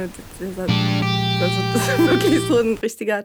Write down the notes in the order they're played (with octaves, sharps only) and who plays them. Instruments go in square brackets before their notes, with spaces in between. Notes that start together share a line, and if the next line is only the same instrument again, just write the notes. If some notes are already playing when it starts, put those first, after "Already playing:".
[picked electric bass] A#2 F3 G#3 [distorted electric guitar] D4 G4
[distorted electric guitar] G4